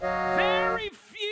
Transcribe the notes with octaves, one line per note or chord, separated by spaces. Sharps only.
F#3 F#4 C#5 D#5 F5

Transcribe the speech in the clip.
Very